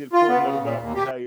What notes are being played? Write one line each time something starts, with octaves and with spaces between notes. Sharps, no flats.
F4
B3
C#3
A#2
D#2
G4